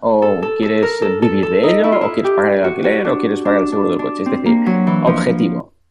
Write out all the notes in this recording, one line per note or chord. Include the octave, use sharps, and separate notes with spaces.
A4
A4
A4
A#4
A4
A4
A4
D#4
E4
F4
E4
G4
F#4
F#4
D4
D4
D4
D4
C4
A#3
F#3
E3
F3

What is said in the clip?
o quieres vivir de ello, o quieres pagar el alquiler, o quieres pagar el seguro del coche. Es decir, objetivo,